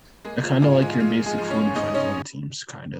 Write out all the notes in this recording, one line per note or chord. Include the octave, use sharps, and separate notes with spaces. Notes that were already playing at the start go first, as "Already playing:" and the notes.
G#3 A#3 G#4
F4
G#2 F4
G#3 G#4
F3 F4
G#3 G#4
F3
C#4 C#5
G#2 D#4 D#5
C#4 C#5